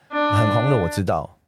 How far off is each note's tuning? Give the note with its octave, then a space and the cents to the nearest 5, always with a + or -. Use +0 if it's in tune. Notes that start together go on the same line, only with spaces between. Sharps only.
D4 +10